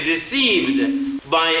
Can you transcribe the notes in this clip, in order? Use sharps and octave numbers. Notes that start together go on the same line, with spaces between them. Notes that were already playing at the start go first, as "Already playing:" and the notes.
C4
C#4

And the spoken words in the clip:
deceived by